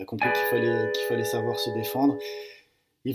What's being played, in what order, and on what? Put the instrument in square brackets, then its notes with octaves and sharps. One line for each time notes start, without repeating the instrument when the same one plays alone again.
[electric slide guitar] G#4 B4 D5 G#5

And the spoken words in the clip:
a compris qu'il fallait, qu'il fallait savoir se défendre. Il